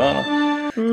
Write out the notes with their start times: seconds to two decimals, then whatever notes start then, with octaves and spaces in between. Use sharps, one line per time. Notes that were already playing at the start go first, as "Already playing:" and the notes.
Already playing: A5
0.25 D4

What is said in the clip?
Ale hmm.